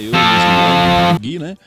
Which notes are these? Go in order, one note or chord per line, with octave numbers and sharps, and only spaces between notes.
F3 A4